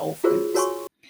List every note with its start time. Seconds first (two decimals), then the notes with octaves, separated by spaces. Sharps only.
0.24 F4 F#4 G#4 A#4 C5 C#5
0.55 F#4 A#4 C#5 G#5 C6 C#6